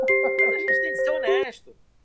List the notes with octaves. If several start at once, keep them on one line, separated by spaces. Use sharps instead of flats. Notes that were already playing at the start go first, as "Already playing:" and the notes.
Already playing: C5
G4 C7
G4 C7
C5 A#6
C5
G4